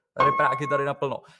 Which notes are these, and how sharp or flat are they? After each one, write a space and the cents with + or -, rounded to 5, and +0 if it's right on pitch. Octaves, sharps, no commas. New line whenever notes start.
C#6 -35